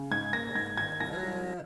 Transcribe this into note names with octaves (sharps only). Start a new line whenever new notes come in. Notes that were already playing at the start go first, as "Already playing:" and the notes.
Already playing: C#3
G#2 G#6
A#3 A#6
G#2 G#6
D#3 G#6
C2 A#6
G3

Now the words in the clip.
eh,